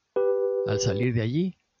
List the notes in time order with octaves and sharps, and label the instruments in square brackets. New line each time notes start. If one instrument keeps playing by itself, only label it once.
[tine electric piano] G4 B4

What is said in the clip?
Al salir de allí,